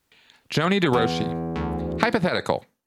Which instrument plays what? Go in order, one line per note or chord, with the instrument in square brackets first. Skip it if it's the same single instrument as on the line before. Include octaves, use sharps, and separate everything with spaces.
[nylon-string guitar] E2
[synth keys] D2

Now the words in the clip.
Joni DeRoshi. Hypothetical.